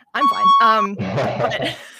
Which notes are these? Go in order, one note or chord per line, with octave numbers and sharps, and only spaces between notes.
C#6